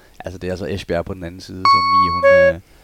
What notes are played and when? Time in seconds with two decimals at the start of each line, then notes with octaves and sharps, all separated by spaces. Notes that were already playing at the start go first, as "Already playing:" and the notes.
1.65 C#6
2.23 C#5